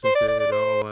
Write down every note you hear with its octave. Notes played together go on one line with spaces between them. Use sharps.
C5
D5
D5
D5
C5